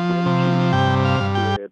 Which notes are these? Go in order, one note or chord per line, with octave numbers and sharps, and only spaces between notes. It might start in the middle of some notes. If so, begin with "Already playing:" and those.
Already playing: F3
C3
G2 G5
F5
G2
G5